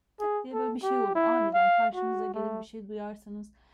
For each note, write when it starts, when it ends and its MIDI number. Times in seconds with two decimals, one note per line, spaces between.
0.20 0.41 68
0.53 0.73 69
0.82 1.12 67
1.15 1.49 64
1.54 1.88 77
1.95 2.31 66
2.34 2.62 57